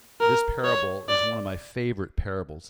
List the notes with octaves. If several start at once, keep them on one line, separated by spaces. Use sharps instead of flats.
A#4
C#5
D5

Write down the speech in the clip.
this parable is one of my favorite parables.